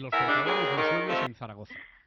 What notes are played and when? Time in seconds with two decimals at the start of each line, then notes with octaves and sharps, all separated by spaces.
0.12 E2 A#4 E5
0.27 G3 G#3 D4
0.45 D2 F#3 A#3 G#4
0.76 D#3
1.07 C3 F3 A3